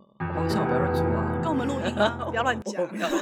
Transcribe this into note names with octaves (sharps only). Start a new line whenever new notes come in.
F2
E3
F1
B3
F2
E3
F1
B3
F2
E3